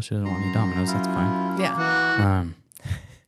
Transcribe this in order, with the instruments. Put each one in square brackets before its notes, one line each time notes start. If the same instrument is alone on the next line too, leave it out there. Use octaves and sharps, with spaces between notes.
[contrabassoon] F#2 [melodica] A#5 C6
[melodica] E4 F4
A#3
[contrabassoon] E3 [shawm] F#4